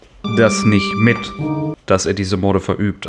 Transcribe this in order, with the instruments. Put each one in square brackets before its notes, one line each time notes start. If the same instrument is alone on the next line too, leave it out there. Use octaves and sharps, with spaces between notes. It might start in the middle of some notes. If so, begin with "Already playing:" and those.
[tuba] G3 [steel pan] G#3 [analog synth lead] D6
[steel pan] D3 D#4 [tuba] D#3